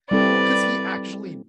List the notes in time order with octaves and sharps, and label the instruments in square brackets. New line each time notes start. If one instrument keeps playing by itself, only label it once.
[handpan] G3 C4 E4 A4 [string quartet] B4 D5